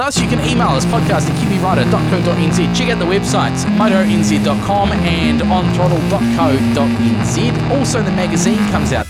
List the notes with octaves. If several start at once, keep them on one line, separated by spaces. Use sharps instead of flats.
C2 A#2 F3
D#3
D#3
F3
D#3
F3
F1 F2 C3 D#3
A#1 A#2 F3
F3
D#3
F3
F3
F3
A#1 A#2 F3
F1 F2 C3
G#3
A#3
G#3
A#1 G#2
F1 D#2 G#3
F3
F3
A#3
G#3
C2 A#2 F3
D#3
F3
A#3
G#1 G#2 C4
A#3
A#3
A#3
C2 A#2 F3
D#3
G#1 G#2
F3
A#3
G#3
F1 D#2 G#3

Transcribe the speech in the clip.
us, you can email us podcast at kiwirider.co.nz. Check out the websites motonz.com and onthrottle.co.nz. Also, the magazine comes out